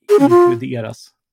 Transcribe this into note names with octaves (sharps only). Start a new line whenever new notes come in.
G#4
C#4
F4